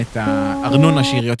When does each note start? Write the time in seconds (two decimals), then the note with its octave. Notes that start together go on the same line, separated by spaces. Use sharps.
0.27 C#4
0.71 C#4